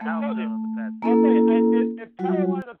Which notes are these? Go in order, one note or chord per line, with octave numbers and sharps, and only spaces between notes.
A3
A#3 C#4 E4 F#4 A4
F#3 G3 F4 F#4